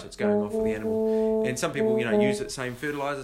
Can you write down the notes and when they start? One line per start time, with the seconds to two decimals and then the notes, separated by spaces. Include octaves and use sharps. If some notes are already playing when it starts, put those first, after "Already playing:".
0.21 G#3
0.51 A3
0.84 A3
1.78 A3
2.10 G#3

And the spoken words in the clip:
So it's going off with the animal, and some people you know use the same fertilizer.